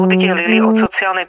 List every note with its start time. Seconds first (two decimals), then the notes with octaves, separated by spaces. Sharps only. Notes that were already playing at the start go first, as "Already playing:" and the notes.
Already playing: F#3
0.48 A3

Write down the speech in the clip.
oddelili od sociálnej